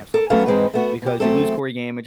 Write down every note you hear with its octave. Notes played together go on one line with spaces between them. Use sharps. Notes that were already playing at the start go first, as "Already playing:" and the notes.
A4 A#4
F#3 A3 B3 C#4 A4 F5
G#2 E3 G#3 C4 D#4 B4
A3 B3 F#4
B2 G4
E2 F#3 A3 C4 A4